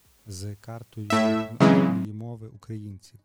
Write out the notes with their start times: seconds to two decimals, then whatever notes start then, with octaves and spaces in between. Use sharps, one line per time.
1.10 A2 E5
1.60 C#3 E3 F#3 G#3 C4